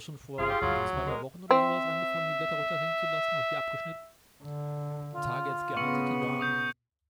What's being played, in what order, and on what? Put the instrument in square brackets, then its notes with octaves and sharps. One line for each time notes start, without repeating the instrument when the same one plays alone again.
[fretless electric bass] G1 [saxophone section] F4 G#4
[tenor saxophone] G4
[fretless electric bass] D2 G2 [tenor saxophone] F#3
[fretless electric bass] F1 A2
D2 C#3
[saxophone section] G#3 A#4
[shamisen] C4 [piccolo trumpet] E5
[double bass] D3
[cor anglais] F4
[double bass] C#3 B3 [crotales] C#6 C#7 F#7
[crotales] C#6 D#6 G6